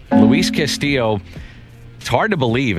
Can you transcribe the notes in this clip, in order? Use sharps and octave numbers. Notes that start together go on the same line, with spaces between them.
A3 C4 C#5